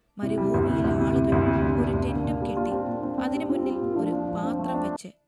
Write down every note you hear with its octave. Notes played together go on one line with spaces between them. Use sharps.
C3 E4
G3
D2
C3 E4
D2
C3
C3
D2
C3
D2 D4
C3
D2
A#2 D4
A#2
G3
F4
C4
A#2
C4 D4
C4
G3
C4 F4
G3
A#2
F3 D4
F3
F3
F3 C4
A3
D4